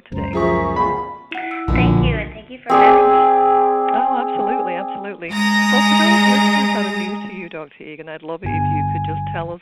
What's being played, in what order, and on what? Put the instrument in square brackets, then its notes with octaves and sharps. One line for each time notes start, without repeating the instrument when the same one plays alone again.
[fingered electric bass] C#2 F#2 [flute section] C5 A#5
[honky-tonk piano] F3 G#4 C#6 [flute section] A#4 E5
[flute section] F4 [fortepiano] B5
[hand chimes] E4 F#5
E6
[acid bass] B1 [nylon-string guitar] A#2 D3 F3 [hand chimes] F4
[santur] C4 G#4 D5
[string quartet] G#3 G#4 D#5 A#5 D#6 A#6
[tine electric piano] G1 G#5